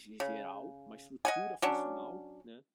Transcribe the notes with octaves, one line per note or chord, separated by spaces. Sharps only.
C#3
D#5 F#5 G#5
F#3 C#4 D4